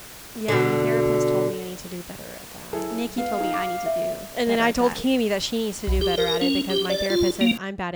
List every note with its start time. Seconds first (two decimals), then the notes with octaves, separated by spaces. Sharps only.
0.48 B2 D3
2.73 F#3 E4 G#4 A4
3.18 B3 F5
3.38 D#4 G#4
3.54 D6
3.86 E5
5.87 B1
6.01 G4
6.18 A#4
6.41 C#4
6.70 G4
6.90 D5
7.10 F4
7.41 A#3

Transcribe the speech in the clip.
Yeah, my therapist told me I need to do better at that. Niki told me I need to do. And then I told that. Cami that she needs to do better at it because my therapist says I'm bad